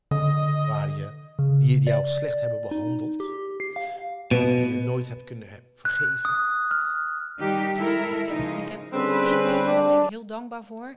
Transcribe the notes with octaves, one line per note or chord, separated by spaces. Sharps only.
D3 D#5
C#3
D5
D#4
G4
C7
F5
B2
F#6
D#6
F6
D#3 G3 D#4 G4
G#3 E4 A4 A#4
C#3 F3 G#3 D#4
D3 G3 C4 C#4 G#4 B4
D4